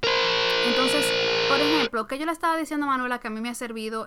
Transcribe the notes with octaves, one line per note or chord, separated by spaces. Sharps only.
A#4 C5